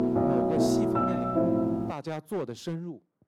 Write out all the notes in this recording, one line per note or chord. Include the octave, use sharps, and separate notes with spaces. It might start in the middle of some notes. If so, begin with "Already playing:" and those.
Already playing: B1 B2 A3 E4
B1
B2 A3 E4
B1 E6
A2 F3 C4 E4